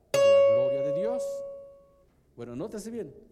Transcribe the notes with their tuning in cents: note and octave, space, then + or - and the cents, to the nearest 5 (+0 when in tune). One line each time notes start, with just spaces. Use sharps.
C#5 +5